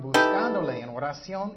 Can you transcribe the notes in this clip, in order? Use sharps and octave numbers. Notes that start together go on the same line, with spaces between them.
E3 D#4 G4 A4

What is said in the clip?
buscándole en oración